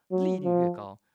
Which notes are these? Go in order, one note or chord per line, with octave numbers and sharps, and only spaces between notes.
F#3
F3